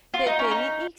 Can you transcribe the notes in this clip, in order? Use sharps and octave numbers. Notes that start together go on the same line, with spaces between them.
F4
D#4
C#4
D#4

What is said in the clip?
TKİ ilk